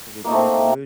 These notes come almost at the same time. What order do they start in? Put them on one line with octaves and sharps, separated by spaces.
A#3 D#4 A3 C4